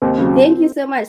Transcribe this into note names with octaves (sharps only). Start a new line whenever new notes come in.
D#2 C4
C#3 F#3